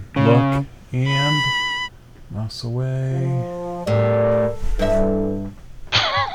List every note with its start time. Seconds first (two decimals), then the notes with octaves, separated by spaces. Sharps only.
0.16 C#3
1.08 B5
3.12 F3
3.87 A2 G4 A#4 D5
4.79 G2 E3 D4 A4 E5